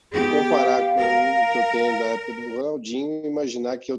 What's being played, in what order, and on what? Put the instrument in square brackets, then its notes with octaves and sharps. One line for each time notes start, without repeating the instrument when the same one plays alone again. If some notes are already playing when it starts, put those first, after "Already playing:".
[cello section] B3 G4 [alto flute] G#4
[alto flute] F5
[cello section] A#4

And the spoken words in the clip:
e comparar com o que eu tenho da época do Ronaldinho e imaginar que eu